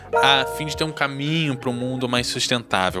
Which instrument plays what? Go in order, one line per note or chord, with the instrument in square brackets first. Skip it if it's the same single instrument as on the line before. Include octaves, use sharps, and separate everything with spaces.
[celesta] A#4 D#5 F5 A#5 F6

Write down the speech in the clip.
a fim de ter um caminho para um mundo mais sustentável.